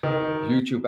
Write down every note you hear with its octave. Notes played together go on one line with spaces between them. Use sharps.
D#3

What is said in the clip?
YouTube.